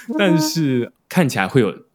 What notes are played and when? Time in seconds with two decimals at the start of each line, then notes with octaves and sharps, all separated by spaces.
0.08 A#3
0.14 D#4
0.19 E4
0.25 D#4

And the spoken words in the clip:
但是看起来会有。